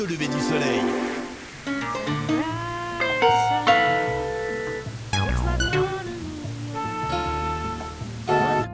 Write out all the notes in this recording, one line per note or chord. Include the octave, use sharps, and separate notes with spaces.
B3 C4 D4 F4 G4 A4
C#4
A#2
C5
D3
D#4
C5
A#4 F#5
A4 B4 F5 C#6
G2 G#5
B1
F#6
D3 F#4
A4
C#4 F4
D2 G#2 B2 A4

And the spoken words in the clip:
au lever du soleil. Sunrise, sunrise, looks like morning in your eyes, but the